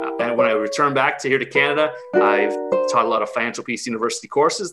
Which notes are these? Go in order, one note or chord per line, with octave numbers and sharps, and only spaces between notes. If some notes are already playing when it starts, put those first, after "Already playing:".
Already playing: E4 G4 A#4
D5
C#5
B4
D4 F#4 A#4
C5